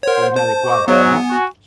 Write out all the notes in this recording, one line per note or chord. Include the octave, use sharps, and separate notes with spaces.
A#4 C5 C#5 F#5
C5 A5
D#5 C#6 D6
G#2 F#3 B3 C#5 D5 F5
G#5
F#4